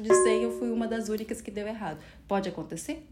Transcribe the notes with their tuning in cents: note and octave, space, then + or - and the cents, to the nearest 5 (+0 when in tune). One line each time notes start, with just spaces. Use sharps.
F#4 +0 D5 +45